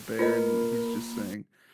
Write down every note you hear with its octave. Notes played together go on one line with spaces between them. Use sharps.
A#3 F4 A#4 B4 D#5 B5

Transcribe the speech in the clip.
bear and he's just saying,